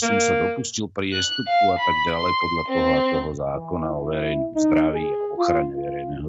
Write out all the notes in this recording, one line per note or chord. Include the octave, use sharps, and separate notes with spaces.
A#3
F#6
F5
B5
C6
C4
E3
E4
D#4
G#4
F4
F4